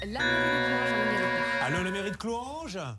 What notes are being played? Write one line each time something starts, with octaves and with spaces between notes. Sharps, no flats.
B2 A#3 C#5 B5 F#6 G#6 A6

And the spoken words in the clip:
La mairie de Clouange en ligne avec nous. Allô, la mairie de Clouange?